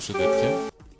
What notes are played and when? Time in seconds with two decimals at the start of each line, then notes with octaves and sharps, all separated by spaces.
0.13 G4
0.18 C#4
0.22 A3